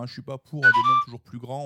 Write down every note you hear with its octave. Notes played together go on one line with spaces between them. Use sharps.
F#6
B5
D6